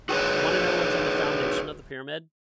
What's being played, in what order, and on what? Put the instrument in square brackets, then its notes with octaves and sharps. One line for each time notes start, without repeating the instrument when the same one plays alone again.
[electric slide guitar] F#4 G#4 B4 C#5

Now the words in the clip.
Want to know what's on the foundation of the pyramid?